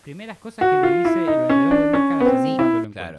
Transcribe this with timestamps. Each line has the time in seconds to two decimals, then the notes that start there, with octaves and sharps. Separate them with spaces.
0.61 F#4
0.83 F4
1.05 E4
1.27 D#4
1.49 C#4
1.71 D4
1.93 C#4
2.20 B3
2.26 C4
2.59 E4